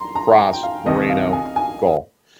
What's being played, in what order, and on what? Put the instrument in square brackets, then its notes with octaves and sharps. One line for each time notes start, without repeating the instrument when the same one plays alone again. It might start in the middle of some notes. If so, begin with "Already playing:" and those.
Already playing: [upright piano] A#5 C6
A#5
G#5
G5
F5
[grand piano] C2 C3 D#3 [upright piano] D#5
[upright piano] F5
G#5
G#5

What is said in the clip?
Cross, Moreno, goal.